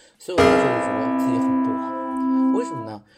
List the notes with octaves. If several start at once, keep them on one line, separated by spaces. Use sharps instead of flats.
B1 C4 E4 G#4 A#4